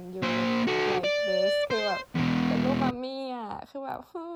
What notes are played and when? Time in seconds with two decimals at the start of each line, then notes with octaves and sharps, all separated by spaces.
0.23 A#3 C5
0.67 F#4 A4
1.04 D5
1.71 C5
2.15 E2 B2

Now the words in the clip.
you look like this คือแบบ เป็นรูปมัมมี่อะ คือแบบ